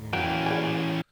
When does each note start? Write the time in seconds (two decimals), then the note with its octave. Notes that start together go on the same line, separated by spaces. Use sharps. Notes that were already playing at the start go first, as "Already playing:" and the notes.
0.13 E3 F#3 A#3 C#4 F#4 G5
0.46 A#2 C#3 E4 G#5